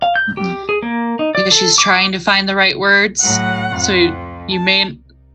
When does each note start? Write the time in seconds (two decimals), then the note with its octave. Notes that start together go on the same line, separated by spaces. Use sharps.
0.02 F5
0.16 G6
0.37 G4
0.69 G#4
0.82 A#3
1.19 D#4
1.35 D5
1.51 A4
1.78 D6
3.21 A2 F#3 F#5
3.70 F2
4.51 A5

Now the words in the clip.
hmm because she's trying to find the right words. So you may,